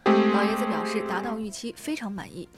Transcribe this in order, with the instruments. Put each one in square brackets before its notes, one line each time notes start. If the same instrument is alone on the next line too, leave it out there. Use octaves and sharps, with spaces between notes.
[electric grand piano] G#3 A3 C4 G4 G#4